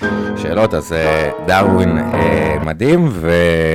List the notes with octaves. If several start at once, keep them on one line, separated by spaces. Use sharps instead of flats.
E1 G#2 G#3 G6
B5
A4 A#4 D#5 F5 G#5 C#6
E1 A#1 F#2
D2 G2 C#3 C5 D5 A#5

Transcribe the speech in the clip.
השאלות, אז דרווין מדהים,